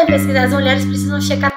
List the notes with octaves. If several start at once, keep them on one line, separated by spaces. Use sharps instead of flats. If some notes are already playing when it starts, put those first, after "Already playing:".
G2